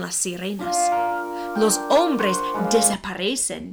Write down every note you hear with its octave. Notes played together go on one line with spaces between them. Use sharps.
D4 F4 D5
A#4
D4 D5 G5
C5 F#5 C6 C#6
G#3 B4 D5 F5